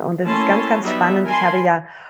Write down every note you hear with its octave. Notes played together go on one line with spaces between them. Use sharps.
A3 A#3 C#4 E4 A5 C6
F#3 G3 B3 D#4 E5
A#4 G#5 A5 B5 C6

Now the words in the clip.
Und das ist ganz, ganz spannend. Ich habe ja